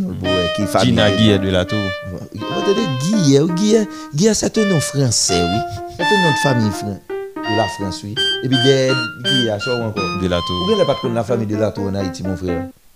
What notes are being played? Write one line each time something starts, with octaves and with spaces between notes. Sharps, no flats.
D#4 D#5
D4
C4 D#5
C4
D4
D5
D#4 C5
F4
D#4
C4
D4
D#4
D5
G4 F5
F4
F4
D4 A5
D#4
D4
D#4
F4
G4
D#4
F4 A#5
D#4
G4 G6
G4
F4 G6
D#4 F6
G3 G6
F6
F3 D#6
C6
F3
G3
A3
A#3
C4
D4
C4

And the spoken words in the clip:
non, elle, qui est famille. Gina Guillet de la Tour. Vous attendez, c'est un nom français, oui. C'est un nom de famille de la France, oui. Et puis, derrière Guy, ça encore. De la Tour. Vous ne pas de la famille de la Tour en Haïti, mon frère.